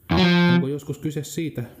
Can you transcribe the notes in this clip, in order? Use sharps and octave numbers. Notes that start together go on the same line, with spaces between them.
E2
F#3
F3